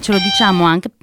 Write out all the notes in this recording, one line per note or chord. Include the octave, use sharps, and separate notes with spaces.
G5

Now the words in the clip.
ce lo diciamo anche,